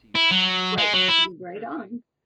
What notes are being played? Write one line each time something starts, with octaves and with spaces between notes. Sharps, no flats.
E4
F#3
G#3
F#3
E4